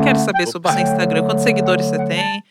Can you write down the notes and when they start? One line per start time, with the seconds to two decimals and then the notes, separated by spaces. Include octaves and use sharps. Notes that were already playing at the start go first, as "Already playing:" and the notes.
Already playing: D3 A3 C#4
0.18 F#5
0.34 G5
0.67 D3 F#3 A3 G5
1.66 F#5
1.99 F#5
2.16 A5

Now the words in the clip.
quer saber sobre o Opa. seu Instagram? Quantos seguidores você tem?